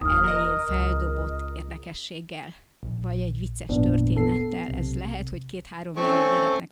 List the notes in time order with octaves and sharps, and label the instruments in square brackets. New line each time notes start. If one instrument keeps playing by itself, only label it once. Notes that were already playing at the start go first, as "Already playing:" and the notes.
[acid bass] F1 [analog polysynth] D#2 [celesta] D#6 F6
[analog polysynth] A#4 D#5
[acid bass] C#2
[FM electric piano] A#1
G#1 F2 A#2 B3 D4
B3 A4 C7
B1 C3
[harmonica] A3 C4 [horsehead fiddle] C#4 [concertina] C#6